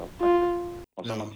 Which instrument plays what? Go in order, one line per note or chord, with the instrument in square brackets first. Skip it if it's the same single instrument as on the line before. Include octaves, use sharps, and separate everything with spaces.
[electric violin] F4